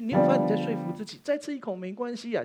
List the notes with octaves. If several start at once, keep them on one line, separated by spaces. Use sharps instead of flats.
D3 F3 G3 B3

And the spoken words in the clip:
你有发现你在说服自己，再吃一口没关系呀、啊？